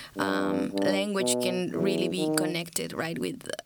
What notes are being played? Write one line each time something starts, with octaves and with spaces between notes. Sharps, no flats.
G2
G2
B2
E2
D#3